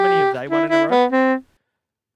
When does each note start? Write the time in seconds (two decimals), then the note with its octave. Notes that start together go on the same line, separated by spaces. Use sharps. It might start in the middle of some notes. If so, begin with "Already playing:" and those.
Already playing: G4
0.49 E4
0.70 E4
0.91 B3
1.12 C4